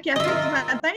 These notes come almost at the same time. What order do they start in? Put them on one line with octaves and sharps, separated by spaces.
D#5 E5 F4 A#4